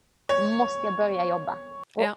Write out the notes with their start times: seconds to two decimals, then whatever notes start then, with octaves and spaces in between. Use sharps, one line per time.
0.29 C#5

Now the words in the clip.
måste jag börja jobba. Ja.